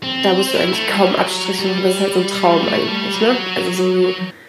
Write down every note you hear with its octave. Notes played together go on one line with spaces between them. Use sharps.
C4
E4
A3
G3
F#3
G3
A3
G3
F#3